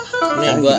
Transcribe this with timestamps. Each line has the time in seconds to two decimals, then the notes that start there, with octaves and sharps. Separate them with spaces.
0.14 B4
0.22 E4
0.29 D4
0.37 E4